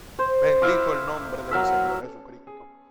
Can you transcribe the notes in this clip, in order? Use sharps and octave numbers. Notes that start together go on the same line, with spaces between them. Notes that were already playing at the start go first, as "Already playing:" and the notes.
C5
E4 E5 F5 D6
F#3 A#4 E5